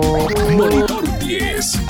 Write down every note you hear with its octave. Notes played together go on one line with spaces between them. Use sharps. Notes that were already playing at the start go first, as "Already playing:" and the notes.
Already playing: D#3
G#3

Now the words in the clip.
Monitor 10.